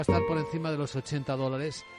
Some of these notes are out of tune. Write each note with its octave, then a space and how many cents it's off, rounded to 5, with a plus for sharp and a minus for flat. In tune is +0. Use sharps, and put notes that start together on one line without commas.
A#4 +0 C#5 +0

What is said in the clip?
a estar por encima de los 80 dólares,